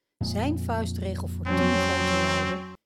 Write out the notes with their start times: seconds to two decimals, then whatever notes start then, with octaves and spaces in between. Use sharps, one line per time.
0.21 F2 A#2 G#3
1.47 F#3 C4 C#4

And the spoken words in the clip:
Zijn vuistregel voor teamgrootte luidde: